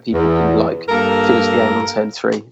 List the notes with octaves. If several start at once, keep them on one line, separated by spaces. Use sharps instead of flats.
E2
G2 A#3 A4 A#4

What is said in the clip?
people can like finish the game on turn three.